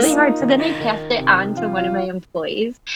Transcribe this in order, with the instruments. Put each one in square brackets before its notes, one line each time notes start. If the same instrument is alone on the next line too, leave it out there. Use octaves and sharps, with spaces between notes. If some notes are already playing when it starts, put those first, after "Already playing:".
[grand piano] A#3 [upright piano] D#4
[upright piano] F4
D#4
[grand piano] D#3
D#3
C3
[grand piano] F3 [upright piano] F4
[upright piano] F4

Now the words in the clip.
really hard. So then I passed it on to one of my employees,